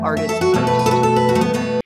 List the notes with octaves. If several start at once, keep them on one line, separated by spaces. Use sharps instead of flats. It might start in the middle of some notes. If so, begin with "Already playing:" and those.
Already playing: F#2 E3 A3
E5
A4
F#4
B2 A3 A4
B4
B4
A4
F#4
A4
B4
F#4
A3
B3
B2 A3 B3